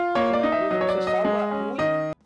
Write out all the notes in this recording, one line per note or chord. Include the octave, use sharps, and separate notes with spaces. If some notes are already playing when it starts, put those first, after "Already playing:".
Already playing: F4
A#3 C#5
D5
D#4
E5
F#3 D#5
C#5
D5
F#3
D#5
G#3
C#4
D#3 D#5